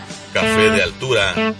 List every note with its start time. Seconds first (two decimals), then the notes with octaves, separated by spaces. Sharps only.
0.42 A3
1.37 A3